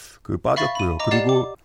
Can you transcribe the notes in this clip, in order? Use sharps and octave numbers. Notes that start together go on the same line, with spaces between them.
E5 F5 B5 C#6 A6
B5 D#7
D#5 A#5 D6
G4 D5 F#5 A6 C7
D6